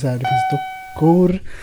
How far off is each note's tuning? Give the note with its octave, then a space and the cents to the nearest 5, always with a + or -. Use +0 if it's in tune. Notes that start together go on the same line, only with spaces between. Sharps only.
F#5 +30